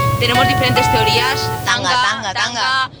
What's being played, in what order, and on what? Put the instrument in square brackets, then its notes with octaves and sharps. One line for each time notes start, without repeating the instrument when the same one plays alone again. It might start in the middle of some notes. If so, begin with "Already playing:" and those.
Already playing: [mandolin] C#5
F#4
A4
F#4